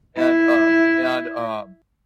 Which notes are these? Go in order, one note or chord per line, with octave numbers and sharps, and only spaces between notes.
E4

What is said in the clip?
And uh, and um,